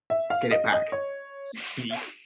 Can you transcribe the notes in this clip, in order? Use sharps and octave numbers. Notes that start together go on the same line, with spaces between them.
E5
F5
D#5
D#5
C#5